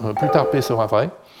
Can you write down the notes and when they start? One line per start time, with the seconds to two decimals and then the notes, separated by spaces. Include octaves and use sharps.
0.17 G5
0.23 C5
0.29 A4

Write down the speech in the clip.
plus tard P sera vrai.